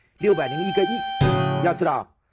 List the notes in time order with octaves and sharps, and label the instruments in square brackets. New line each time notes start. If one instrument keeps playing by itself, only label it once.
[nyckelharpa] G5
[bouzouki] A2 F#3 G#4 [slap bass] C#3 F3 A3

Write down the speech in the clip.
六百零一个亿。要知道，